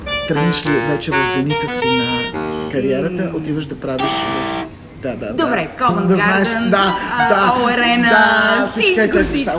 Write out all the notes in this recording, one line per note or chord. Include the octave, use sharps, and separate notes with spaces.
D5
D3
A#2
F#3
A#4
B3
A#4
D#2
E4 G4
F3
B5
F#5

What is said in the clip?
Тръгнеш ли вече в зенита си на кариерата, отиваш да правиш в да, да, Добре. Covent да знаеш, Garden, да, да, Arena, да, всичко, е всичко, неща.